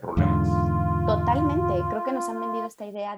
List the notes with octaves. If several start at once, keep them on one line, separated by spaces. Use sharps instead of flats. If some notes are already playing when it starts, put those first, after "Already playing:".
E2 G#2 D3 F4